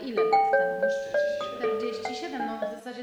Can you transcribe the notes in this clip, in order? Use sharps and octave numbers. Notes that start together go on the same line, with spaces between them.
A4
G5
C#5
C#5
D5
D#6
A4
A4
F#5
D4
D#5